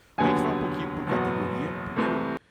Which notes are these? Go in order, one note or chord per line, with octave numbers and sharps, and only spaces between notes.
F1 D#2 D3 F#3 B3 G#5
F#1 E2 B2 F#3 B3
C2 C3 E3 A3